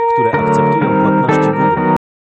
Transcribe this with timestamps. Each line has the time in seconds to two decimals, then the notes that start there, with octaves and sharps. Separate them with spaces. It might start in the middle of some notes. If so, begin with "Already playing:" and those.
Already playing: A#4
0.33 D3 F#3 A3 A#4
0.81 D#3 G3 C4 A#4
1.28 D#3 G3 C4 A4
1.53 A#4
1.76 D#3 F#3 B3 A#4